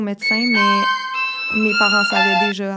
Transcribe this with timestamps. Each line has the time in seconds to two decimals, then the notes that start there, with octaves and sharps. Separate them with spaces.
0.23 C#7
0.56 C6 G6
1.15 E6
1.71 F6
2.13 F5 A5